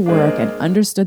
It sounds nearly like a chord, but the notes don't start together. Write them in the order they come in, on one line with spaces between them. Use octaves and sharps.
D4 G#3 C5 A#3